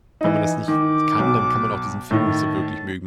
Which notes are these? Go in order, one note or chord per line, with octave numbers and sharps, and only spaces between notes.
E3 D#4
D#3 D6
B1
A2 D#3 A5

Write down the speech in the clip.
Wenn man das nicht kann, dann kann man auch diesen Film nicht so wirklich mögen.